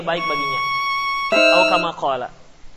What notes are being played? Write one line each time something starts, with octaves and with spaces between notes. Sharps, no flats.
C#6
D#4 C5 E5 E6 F6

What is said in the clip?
baik baginya au kama qala